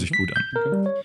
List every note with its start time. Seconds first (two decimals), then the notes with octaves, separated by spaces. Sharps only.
0.13 B6
0.36 G6
0.56 A#4
0.72 G3
0.86 C#5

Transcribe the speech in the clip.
sich mhm. gut an. Okay.